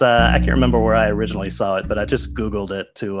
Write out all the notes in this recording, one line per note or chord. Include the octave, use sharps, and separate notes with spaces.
B1 F3
E1 C2